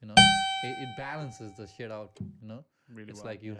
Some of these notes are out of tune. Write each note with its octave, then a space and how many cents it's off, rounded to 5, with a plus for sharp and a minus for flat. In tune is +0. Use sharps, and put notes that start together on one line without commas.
G5 -30